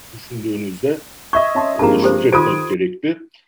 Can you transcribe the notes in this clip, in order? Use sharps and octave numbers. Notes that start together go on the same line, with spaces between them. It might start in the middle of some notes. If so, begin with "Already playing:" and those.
D#5 E5 C#6 G#6
C#4 A5 C6
G2 F3 G#3 A#3 C4 A5 A#5
G4 A4 C5
D#3 F4 A4 C5 C6 D#6 G#6 D7